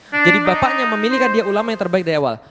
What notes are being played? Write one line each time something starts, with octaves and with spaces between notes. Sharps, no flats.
D4
D#4
C5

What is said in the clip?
Jadi bapaknya memilihkan dia ulama yang terbaik dari awal.